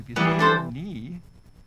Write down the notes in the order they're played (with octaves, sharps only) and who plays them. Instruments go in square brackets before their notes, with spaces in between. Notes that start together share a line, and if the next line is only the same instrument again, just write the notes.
[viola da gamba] E3 G3 [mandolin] B3
[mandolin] D4 A4 C5